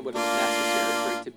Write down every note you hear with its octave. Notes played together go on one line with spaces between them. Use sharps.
A#3 D4 F4